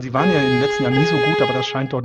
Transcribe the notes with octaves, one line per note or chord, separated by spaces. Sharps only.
G#4
G#4